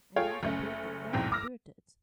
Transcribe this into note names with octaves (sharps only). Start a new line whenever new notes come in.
F4 G#4 A4 C#5 F5 G5
F#1 A3 C#4
B1 E2 G#2 C4 G5
D6 E6 F6 A#6